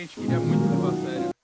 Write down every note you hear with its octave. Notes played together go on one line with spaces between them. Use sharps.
G#2 B2
A#2 C#3
B2 D#3
F#3 A#3
F#3 A#3
C#4 F4
D#4 F#4
C#4 F4